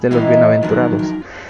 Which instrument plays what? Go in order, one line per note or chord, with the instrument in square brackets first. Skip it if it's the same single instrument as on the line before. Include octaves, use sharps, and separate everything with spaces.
[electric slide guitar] A2 E3 [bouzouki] F#3 G#3 D#4
[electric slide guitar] F2 D#3 F#3 [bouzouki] A#4 F#5
[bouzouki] A#4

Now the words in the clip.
de los bienaventurados.